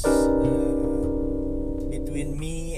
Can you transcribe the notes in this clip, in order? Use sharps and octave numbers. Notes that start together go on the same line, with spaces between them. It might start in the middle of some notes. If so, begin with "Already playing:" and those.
C#4 D#4 G4 A#4 B4 D5